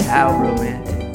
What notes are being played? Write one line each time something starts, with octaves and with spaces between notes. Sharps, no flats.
G#5
E3
G#5
A#3 G5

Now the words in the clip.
How romantic.